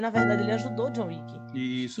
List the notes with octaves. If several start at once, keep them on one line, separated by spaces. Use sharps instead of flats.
A#2 F#5 F6 B6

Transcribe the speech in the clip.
na verdade, ele ajudou John Wick. Isso.